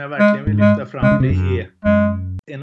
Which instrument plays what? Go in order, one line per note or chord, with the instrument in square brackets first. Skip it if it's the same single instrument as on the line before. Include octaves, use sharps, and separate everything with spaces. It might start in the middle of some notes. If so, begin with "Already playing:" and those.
[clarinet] G#3
[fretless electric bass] G#2
[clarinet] G#3
[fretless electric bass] C3 [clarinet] G#3
[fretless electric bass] C#3
C3
F#2
[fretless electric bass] F#2 [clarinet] G#3